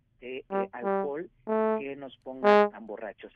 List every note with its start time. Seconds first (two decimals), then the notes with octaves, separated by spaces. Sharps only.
0.52 G3
0.83 G3
1.47 A3
2.44 G#3